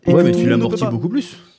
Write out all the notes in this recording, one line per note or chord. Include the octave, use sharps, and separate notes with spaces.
F3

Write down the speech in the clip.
Et ouais, mais tout tu l'amortis pas. beaucoup plus.